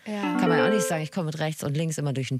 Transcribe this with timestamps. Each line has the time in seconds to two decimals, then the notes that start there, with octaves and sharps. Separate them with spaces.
0.23 D4
0.35 B3
0.47 A4
0.58 C5